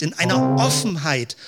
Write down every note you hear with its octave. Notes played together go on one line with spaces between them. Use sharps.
B2
C3 C4
C#3
C#3
D3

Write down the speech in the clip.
in einer Offenheit